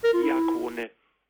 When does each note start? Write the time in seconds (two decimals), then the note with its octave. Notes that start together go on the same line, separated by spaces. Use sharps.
0.04 A#4
0.14 F4
0.23 E4